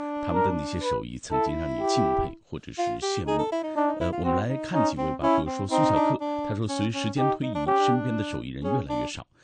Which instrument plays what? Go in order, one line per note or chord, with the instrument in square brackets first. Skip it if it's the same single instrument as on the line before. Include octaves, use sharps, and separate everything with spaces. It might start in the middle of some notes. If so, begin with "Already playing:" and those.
Already playing: [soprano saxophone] D4
[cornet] A#4
B4
[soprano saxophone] E4 [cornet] A4
[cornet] G4
[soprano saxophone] F4
G4
[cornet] D#4 [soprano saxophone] G#4
[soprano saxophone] A4
E4
D#4
[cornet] D4 [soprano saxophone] D#4
[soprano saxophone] D#4
E4
F4
[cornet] C4 [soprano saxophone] F#4
[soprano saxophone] D#4
[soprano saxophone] C#4 [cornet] D#4
[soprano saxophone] C4
[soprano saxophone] C#4 [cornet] E4
[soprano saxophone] C4
[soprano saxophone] C4 [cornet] D#4
[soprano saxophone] D4
D4
C#4
C#4
[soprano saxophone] D#4 [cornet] G4
[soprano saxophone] D#4
D4
[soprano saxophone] C#4 [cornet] G4
[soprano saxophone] D4
[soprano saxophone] C#4 [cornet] G#4
[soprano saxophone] D4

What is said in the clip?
他们的那些手艺曾经让你敬佩或者是羡慕。呃，我们来看几位吧，比如说苏小克，他说随时间推移，身边的手艺人越来越少。